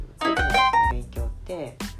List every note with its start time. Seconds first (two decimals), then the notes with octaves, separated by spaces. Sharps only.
0.21 D#4 E4
0.37 F#5 G5
0.54 G5 C6
0.73 A#5